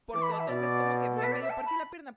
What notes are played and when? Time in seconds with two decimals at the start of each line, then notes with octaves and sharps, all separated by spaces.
0.14 E3 D6
0.22 B5
0.31 A5
0.39 E5
0.48 B2 D5
1.16 A4
1.24 B4
1.32 D5
1.42 E5
1.50 A5
1.66 B5